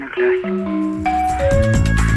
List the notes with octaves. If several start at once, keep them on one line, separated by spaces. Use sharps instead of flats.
F#4
G3
D#4
F#5
C#5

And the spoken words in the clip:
na glas.